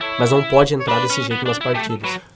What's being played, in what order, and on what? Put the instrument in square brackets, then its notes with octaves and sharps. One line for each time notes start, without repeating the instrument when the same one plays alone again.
[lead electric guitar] E4 [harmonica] A4 C#5
[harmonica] C#5
[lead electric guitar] D4 [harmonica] B4
[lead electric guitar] C#4
B3
D4
E4
[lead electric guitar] A3 [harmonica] G4
[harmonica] A4
[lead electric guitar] F#3 [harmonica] B4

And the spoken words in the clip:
mas não pode entrar desse jeito nas partidas.